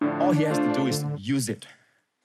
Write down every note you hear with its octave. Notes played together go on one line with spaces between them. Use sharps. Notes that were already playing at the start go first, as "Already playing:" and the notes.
A2 D3 F3 D4
A3 F4 C5
D3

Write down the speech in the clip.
All he has to do is use it.